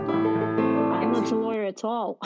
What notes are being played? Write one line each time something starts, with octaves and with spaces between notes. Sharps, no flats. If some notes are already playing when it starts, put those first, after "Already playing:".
Already playing: A2 G4
E4
A2
A4
A2
A4
A3 C4
A3 D4
E4
A3 F4
G4
C3